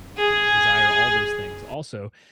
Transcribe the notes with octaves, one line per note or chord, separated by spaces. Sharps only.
G#4